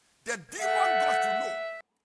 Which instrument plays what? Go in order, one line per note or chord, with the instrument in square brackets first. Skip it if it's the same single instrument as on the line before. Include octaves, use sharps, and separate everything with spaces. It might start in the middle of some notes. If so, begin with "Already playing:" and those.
[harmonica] A3 F#5 [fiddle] E5